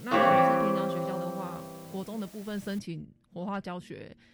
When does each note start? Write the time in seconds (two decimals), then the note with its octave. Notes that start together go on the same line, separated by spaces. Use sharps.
0.11 G2 E3 C4 G4 C#5